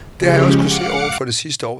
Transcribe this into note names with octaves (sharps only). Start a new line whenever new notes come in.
C#3 F3 G#3 C#4 G4
F5 F#5 D6 C#7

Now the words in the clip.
det har jeg også kunne se over for det sidste år.